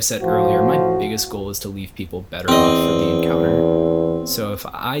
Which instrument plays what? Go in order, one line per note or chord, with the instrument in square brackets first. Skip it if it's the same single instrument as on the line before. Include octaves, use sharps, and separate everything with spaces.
[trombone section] A1 A2 F3 F#4
[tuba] E2 [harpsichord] C4 D#5